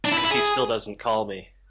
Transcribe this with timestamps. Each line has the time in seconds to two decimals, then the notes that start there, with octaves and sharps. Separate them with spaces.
0.05 D4
0.11 E4
0.18 B4
0.25 E4
0.32 G#4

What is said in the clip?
he still doesn't call me.